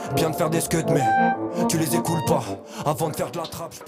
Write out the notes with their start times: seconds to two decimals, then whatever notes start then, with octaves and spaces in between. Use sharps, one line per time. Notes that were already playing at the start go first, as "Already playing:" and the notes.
0.09 C#3 E3 A3
0.28 D2
0.46 C#3 E3 A3
0.63 D2
0.82 C#3 E3 A3
0.99 A2 G5
1.17 F3 A#3
1.35 A2
1.53 F3 A#3
1.70 A2
1.88 F3 A#3
2.06 A2 A#5
2.24 F3 A#3
2.42 G2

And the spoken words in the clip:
bien de faire des scuds, mais tu les écoules pas avant de faire de la trappe.